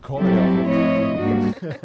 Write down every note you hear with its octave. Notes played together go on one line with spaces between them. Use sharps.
F#3 G3 C4 E4 G4 A4
A2 F3 C4 E4 C#5 D#5
G#2 G3 A#3 D4 F#4